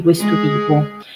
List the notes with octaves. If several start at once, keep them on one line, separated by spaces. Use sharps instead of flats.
G#3 G#4